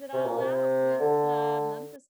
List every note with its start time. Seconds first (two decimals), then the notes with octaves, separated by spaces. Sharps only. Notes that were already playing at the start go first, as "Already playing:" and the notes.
0.14 C3
0.25 A#2
0.38 C3
1.01 D3